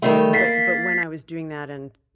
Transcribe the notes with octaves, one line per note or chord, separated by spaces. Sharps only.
D#3 G3 A3
A#3 A6 B6 C7